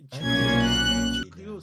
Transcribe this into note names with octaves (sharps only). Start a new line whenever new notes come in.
B1 A#2 A#3 C#4 G#6
F#6